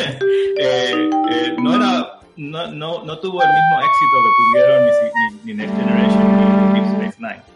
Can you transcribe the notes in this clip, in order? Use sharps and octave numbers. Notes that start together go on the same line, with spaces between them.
G4
D5
F#5
D#4
G5
E4
B3
D#6
G5
C#6
D5
A#5
G3 A3